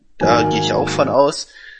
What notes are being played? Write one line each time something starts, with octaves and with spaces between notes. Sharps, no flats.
G#2 D#3 F#3 A#3 G#5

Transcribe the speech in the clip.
Da gehe ich auch von aus.